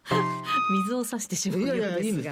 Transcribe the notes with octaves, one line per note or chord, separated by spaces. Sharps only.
C3 F3 D#4 G4 C6
D#6